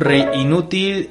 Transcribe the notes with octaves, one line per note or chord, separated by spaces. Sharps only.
A#4
C#4
E5
C#5